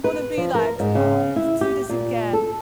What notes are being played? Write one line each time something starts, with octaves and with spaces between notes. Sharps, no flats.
B4
F3
A#4
G#2
C#3
E4
G4
A#2
A4